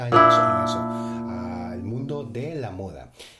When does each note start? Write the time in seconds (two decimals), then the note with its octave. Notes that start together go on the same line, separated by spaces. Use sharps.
0.12 A#2 D4 E4